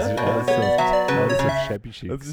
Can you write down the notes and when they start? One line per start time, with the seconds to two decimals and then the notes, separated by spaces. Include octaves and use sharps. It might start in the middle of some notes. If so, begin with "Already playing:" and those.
Already playing: A#3 D5
0.17 B2
0.48 B3 C#5
0.62 D5
0.78 F#3 E5
0.93 D5
1.08 C#3 B4
1.29 C#5
1.39 C#3
1.49 E5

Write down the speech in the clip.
es ist alles so, ist, alles so ist- das